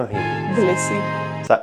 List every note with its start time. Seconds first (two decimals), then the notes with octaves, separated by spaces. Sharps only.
0.13 A2 C3 D#3 F4 G4 A4 G#5
0.50 C4 D#4 G#4 C5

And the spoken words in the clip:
rien. blesser? Ça,